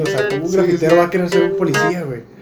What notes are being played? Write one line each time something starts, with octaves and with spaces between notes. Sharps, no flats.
G3
G#3
G3
F3
G3
G#3 A#3